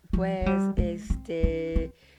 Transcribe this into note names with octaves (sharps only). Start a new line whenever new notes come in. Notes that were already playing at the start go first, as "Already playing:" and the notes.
F3
G#3
G3
G#3
C4
D4
C4